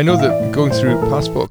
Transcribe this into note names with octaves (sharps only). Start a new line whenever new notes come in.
A2 F5
E5
E3
D5
A2
E3
A2 C5
E3 A#4
A2 A4
E3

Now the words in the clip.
I know that going through passport